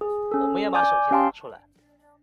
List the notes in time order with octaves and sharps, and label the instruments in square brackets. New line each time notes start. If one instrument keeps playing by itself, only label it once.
[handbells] G#4
C#4 A4
D5 G#5 D6 G6
C#4 G4 F5 G5 A5 C6